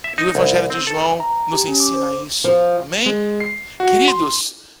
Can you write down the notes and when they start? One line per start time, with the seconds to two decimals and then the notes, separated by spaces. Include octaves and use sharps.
0.04 E5
0.18 D#4
0.35 C2
0.70 C4
0.87 A4
1.20 A#5
1.53 G4
1.68 C#4
1.80 D6
1.94 C5
2.44 F3
3.06 G#3
3.40 C7
3.80 F#4
4.08 C6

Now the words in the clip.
e o Evangelho de João nos ensina isso. Amém? Queridos,